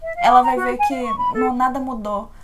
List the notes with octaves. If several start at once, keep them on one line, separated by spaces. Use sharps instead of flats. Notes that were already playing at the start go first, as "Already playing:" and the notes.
E5
F5
D6
A#5
F#4
G#5
F5
C#6
B5
A4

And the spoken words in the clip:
ela vai ver que não, nada mudou.